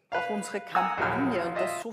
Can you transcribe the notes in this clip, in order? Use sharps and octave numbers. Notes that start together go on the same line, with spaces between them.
B4 F5
F#5 G#5 A#5 E6
A#1 D#2 F#3 F6
F3
F4 D#5 E5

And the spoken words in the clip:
auch unsere Kampagne und dass so